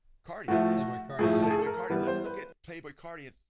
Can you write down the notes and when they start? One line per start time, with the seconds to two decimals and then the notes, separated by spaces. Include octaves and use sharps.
0.48 A2 F3 A3 F#4
1.19 A2 F3 A3 G#4
1.43 A4
1.51 G#4
1.59 A4
1.66 A#4
1.90 E3 G3 B3 B4
2.07 C5
2.26 B4